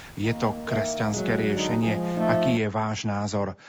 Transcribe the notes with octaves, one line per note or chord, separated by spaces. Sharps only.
D#3 A#3
A#4 D#5 E5
F#3 G#3
D3 D4 D#4
F3 G#3 G#4
A3 D#4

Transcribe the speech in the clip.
Je to kresťanské riešenie. Aký je váš názor?